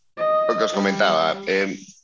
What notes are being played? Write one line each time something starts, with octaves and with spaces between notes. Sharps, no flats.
D#5
G3